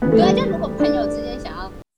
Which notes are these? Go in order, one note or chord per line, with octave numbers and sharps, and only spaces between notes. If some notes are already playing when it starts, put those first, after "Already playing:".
D2 C#3 E3 B3
A3
G3
D4